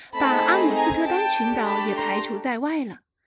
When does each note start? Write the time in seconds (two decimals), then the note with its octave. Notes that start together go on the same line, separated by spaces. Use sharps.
0.15 A3 C4 D#4 G#4 A5 B5
0.75 G#5 A#5
1.05 G5 A5
1.36 A3 D4 G4
1.66 A5 B5
1.97 A#5 C6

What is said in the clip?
把阿姆斯特丹群岛也排除在外了，